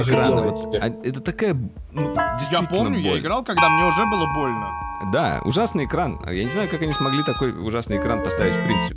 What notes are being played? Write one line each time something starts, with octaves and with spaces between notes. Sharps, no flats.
A3 A#4
D4 B4
E5 F5 B5 E6 G#6
G#5 A#5 C#6 G6 D7 D#7
G4 C5
G#5 D#6
D4 C#5
A#4
F3 A3 B6
A#5 B5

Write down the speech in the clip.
экрана. Вот, а, это такая, ну, Я помню, боль. я играл, когда мне уже было больно. Да, ужасный экран. Я не знаю, как они смогли такой ужасный экран поставить в принципе,